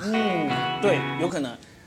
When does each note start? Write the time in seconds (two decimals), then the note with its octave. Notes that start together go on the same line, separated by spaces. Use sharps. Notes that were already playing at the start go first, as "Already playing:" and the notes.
0.14 G#3 B3 F#4
0.49 C#3 E3 B3 F#4
0.85 C#3 E3 B3 F#4